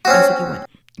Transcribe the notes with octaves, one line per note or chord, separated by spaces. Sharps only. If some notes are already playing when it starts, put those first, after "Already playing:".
C4 C#4 F#4